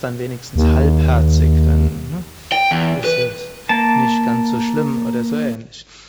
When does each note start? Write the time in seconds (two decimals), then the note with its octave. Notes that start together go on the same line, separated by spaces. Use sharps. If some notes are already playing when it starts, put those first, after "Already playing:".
0.56 D#2
2.52 G5
2.71 E2
3.04 B4
3.69 A#3 A5